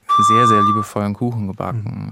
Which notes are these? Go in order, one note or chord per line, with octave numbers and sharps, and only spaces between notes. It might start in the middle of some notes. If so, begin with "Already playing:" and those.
D6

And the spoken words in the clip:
sehr, sehr liebevollen Kuchen gebacken.